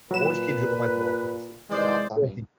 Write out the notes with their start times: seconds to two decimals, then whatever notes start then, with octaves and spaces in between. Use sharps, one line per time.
0.11 A#2 F#3 B4 E7
1.70 C3 D#3 E3 G#3 C5 D5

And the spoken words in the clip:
Onde que ele jogou mais bola pra vocês? Ah, Flamengo.